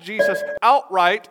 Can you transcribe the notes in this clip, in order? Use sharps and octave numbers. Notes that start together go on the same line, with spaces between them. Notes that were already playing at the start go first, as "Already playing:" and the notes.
D5